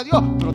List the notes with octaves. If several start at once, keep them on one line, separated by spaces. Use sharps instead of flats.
C2 B2 C#4